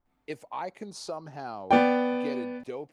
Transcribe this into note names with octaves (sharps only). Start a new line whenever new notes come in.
B3 D5 G5